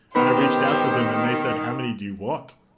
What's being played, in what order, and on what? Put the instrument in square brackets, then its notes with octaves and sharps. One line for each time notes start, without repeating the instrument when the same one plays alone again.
[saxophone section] D#3 [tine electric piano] B3 B4 B5 [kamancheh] G4 C5